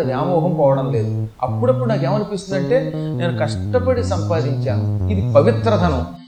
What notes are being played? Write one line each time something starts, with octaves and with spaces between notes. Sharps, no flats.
B2
C#3
D#3
C#3
D#3
C#3
A2
A2
B2
C#3
C#3
D#3
D#3
B2
A2
F#2
G#2
F#2
F#2
G#2
B2
G#2
F#2
B2
A2
G#2
E2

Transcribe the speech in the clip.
వ్యామోహం పోవడం లేదు. అప్పుడప్పుడు నాకు ఏమనిపిస్తుందంటే నేను కష్టపడి సంపాదించాను. ఇది పవిత్ర ధనం.